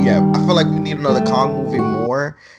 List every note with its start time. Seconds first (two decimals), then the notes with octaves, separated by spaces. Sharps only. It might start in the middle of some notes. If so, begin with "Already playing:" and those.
Already playing: G2 D#3 G3
1.08 G2 D#3 A3
1.74 G4
1.79 F#4